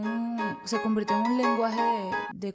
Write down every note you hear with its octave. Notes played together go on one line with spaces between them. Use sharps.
D#4 G#4 C#5
D#4 G#4 C#5
G#4 C#5 C#6
G#4 C#5 A#5
B5
D#4 G#4 C#5 C#6
B5
D#4 G#4 C#5 A#5
D#4 G#4 B4 G#5